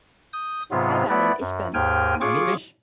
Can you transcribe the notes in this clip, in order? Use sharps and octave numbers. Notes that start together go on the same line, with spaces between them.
D#6 G6
G#2 C3 F#3 B3 F4
A3 B3 E4 B4 D5
F#2
D#2 G#2 G5 G#5 F6
F4 G#4 C#6 D6